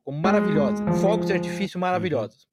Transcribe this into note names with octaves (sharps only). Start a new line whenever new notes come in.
G#3
G#3
F3